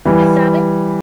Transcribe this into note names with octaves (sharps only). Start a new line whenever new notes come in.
E3 G3